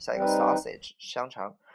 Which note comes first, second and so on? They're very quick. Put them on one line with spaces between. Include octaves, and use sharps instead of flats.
G3 C4 B4 D#4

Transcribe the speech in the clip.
下一个 sausage 香肠，